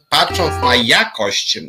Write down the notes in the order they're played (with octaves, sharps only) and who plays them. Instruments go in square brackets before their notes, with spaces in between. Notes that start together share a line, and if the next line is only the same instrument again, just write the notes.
[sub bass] F2 [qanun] G4 E5
[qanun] A#4 G#5
[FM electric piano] B4 [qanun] D5 E5 C6 [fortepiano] B5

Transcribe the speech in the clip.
patrząc na jakość